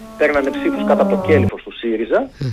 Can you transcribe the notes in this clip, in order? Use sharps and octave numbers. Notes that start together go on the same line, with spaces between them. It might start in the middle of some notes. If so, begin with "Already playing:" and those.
Already playing: A3
D4
C#4
G#3
G3
G2 F#3